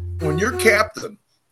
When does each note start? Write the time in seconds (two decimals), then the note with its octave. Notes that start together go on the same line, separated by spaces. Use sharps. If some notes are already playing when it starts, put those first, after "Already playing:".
Already playing: F2
0.21 F#4
0.50 F#4